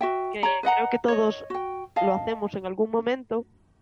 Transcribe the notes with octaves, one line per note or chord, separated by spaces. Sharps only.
F#4 E5 G5
C#5 A#5
B4 D#5 F#5 A#5
C#5 D#5
F#4 G5
D#5 F5 A5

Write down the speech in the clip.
Que creo que todos lo hacemos en algún momento,